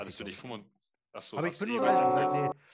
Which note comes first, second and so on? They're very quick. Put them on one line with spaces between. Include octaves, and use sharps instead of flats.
C4 D3 F#3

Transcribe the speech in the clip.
Hattest du nicht 35? Achso, Habe ich 35 gesagt? Nee,